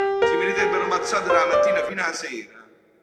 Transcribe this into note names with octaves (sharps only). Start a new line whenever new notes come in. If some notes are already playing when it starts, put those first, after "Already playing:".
Already playing: G4
A#4
G#4
C5
D5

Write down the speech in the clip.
Si meriterebbero mazzate dalla mattina fino alla sera.